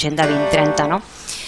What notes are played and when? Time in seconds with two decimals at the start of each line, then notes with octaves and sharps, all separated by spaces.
0.22 G3 A3 A#3 F#4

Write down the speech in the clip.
agenda 2030. No?